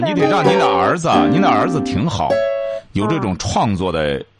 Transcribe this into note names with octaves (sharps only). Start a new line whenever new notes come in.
G#4 G5
C#4 G4 B4 C#5 G5 A#5
A#3 C4 D4 G4
C#5 E5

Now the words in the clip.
你得让您的儿子，您的儿子挺好，有这种创作的